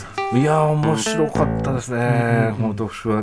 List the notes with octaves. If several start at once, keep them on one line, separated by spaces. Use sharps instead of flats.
G4
A2
A3
A1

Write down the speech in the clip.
いやー面白かったですね、この特集は。